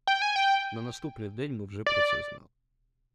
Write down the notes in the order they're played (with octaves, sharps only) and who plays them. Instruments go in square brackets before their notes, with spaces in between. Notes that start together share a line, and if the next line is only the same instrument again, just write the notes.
[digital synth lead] G5
G#5
G5
D5